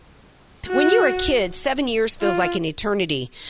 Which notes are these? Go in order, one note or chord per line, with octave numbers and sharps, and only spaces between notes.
F#4
F4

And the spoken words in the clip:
When you're a kid, seven years feels like an eternity.